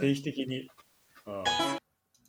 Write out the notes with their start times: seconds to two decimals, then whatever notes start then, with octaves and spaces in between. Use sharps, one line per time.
1.46 B3 G#5
1.59 C#3 E4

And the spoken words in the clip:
定期的に。うん。